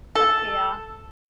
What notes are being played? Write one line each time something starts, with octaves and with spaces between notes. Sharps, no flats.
A4